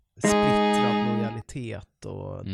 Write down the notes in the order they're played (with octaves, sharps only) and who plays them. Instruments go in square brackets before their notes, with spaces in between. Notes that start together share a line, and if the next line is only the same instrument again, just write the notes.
[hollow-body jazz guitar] G#3 [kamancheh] D#4 G#4